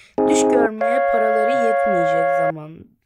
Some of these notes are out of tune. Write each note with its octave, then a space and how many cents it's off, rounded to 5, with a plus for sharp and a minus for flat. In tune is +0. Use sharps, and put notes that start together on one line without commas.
C4 +20 D#4 +25 G#4 +0
C#5 +0 F5 +0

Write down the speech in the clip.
Düş görmeye paraları yetmeyecek zaman